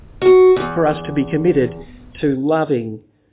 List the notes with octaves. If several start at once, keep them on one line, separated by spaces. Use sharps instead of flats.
F#4
E2